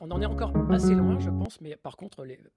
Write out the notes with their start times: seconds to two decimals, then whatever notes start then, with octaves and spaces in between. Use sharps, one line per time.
0.13 C#2 C#3
0.55 D#3 G#3
0.70 F#3
0.83 F#3
0.98 F#2 C#3